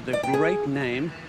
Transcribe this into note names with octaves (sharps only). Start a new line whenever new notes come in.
D5
G5
G#4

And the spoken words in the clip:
the great name